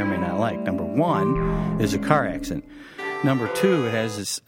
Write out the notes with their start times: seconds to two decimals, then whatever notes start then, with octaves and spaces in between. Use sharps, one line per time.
0.01 G3 C4 E4
0.44 A3
1.08 E3 G4 C6
1.35 D#1 G#3
1.85 C#4 D4
2.98 D3 G4 A5
3.45 F3 B4
3.58 G#4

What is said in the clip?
or may not like. Number one is a car accident. Number two, it has this,